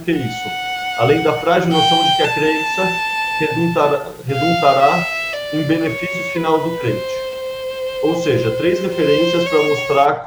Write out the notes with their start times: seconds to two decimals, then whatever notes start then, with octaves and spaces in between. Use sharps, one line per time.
0.18 F#5
1.72 G5
2.24 A5
4.31 F5
4.83 E5
5.33 D5
5.86 C#5
6.37 B4
6.88 C5
7.40 C5
8.95 C5
9.46 C#5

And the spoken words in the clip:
que isso, além da frágil noção de que a crença redundará, redundará em benefícios final do crente. Ou seja, três referências para mostrar